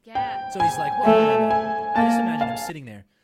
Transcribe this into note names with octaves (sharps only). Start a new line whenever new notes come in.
G5
G#5
A3 G#5
G#5
A#3 A5
F5